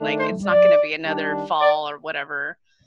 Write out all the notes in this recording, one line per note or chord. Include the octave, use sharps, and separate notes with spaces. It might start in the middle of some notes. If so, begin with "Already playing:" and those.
Already playing: D#3 A3 D4
C5
D5
D#3 G3 D4
D5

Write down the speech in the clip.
Like, it's not Mhm. going to be another fall or whatever